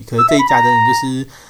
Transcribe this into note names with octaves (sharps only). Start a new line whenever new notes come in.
E6
E5
B5
A#5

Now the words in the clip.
可是这一家真的就是